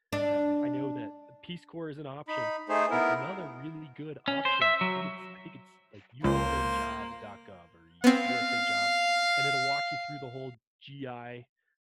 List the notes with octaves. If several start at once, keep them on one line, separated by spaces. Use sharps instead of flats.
D4
D#4 B5
A3 D#4 G#4 C5
B3 E4 A#4
C#4
C5
E5
F#3
C#2 A#3 C5
B3 C4 F5